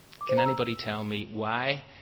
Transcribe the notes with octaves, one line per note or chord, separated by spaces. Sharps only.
D6
C5
A#5
E6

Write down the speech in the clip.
Can anybody tell me why